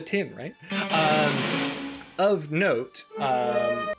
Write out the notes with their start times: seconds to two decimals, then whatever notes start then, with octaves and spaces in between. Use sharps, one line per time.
0.71 G3
0.91 C#3 F#3 A3 F#4 G4 D#5
1.10 G#3 A#3 E4 C5
1.37 C#3 E3 A3 B3 F4 C5
1.51 C#4 A4 B4
3.14 G#3 A4
3.48 D#5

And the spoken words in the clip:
tin, right? Um, of note, um,